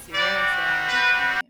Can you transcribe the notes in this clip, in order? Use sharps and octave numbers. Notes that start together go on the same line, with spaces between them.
G3 C4 F#4 D5
B4